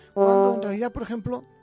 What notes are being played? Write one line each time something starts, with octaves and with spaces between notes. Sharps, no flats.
G3